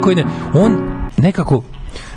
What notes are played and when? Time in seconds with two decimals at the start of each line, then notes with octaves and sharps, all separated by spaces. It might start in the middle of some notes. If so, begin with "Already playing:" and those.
Already playing: B2 F#3 C#4
0.24 E2
0.62 B2 F#3 C#4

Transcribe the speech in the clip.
koji ne, on nekako,